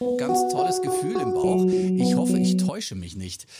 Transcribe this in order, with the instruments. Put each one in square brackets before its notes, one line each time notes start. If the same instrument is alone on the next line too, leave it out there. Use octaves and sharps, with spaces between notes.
[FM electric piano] B3
F#4
F#4
F#4
F#4
F#3
F#3
B3
F#3